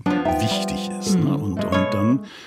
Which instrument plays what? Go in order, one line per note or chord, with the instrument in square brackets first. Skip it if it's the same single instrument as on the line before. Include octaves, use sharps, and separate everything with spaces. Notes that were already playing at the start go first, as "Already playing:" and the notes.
[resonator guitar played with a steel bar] F3 B3 [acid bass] F#3 [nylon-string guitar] D4
[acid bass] D#4 [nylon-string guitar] E5 G5
[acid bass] G3
[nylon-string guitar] A4
G#3 A3
[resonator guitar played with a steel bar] B2 C#5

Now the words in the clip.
wichtig ist. Mhm. Ne? Und, und dann